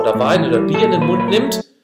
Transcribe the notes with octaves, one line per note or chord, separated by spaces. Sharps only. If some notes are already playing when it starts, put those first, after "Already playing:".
Already playing: A4
A2
E3
G3
A#2 A4
A#2
B4
F#3 B4
A#4
A3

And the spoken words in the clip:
oder Wein oder Bier in den Mund nimmt